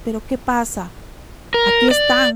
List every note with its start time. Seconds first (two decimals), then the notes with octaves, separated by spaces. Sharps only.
1.54 A#4
1.91 D5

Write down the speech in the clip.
Pero ¿qué pasa? Aquí están,